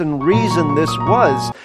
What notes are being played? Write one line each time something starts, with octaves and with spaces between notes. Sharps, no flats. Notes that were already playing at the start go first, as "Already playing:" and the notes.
C#6
A#2 F#3 A#5
C#6
C#6
D#6
A#5
A#2 F#3 C#6
G#5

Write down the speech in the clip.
and reason this was,